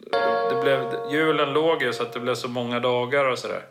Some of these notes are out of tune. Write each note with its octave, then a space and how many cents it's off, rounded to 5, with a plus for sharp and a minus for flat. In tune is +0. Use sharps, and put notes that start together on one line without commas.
A#4 -10 C#5 +0 F5 +0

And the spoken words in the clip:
det blev, julen låg ju så att det blev så många dagar och sådär.